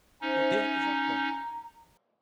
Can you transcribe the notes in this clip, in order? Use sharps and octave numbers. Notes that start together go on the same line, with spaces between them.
C#4 D#4 C5 E5
A#5